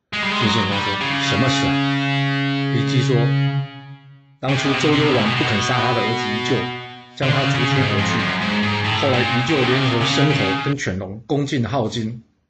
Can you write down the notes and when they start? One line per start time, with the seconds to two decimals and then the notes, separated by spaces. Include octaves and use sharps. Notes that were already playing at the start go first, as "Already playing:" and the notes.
0.13 G#3
0.22 G3
0.32 G#3
0.42 F#3
0.72 G3
1.01 C#3
4.49 C#3
4.57 C3
4.65 B2
4.74 C3
4.93 C3
5.03 B2
5.14 A#2
5.25 B2
5.36 B2
7.23 D3
7.33 C#3
7.55 C#3
7.76 G#2
7.98 F2
8.19 F#2
8.41 G#2
8.63 G#2
8.85 A2
9.14 A#2
9.49 D#3
9.57 D3
9.64 C#3
9.72 C3
10.01 C#3
10.31 C#3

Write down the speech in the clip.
晋献公说：“什么事啊？”骊姬说：“当初周幽王不肯杀他的儿子宜臼，将他逐出国去。后来宜臼联合申侯跟犬戎攻进镐京，